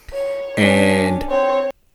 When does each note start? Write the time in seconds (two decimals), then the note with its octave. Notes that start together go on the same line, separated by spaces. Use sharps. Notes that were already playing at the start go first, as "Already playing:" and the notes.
0.13 C#5
0.62 C#4 D4
1.29 C4 C#5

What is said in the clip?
And